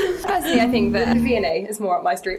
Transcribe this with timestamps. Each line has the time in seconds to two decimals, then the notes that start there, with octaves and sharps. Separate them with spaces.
0.53 B3
0.72 D#2
1.05 D#2
1.33 C5